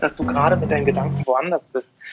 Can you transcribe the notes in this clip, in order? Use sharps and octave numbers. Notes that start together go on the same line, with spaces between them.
F#2 B3
C#3
A#3
F#2
G#3
C#3
F#2 F#3
C#3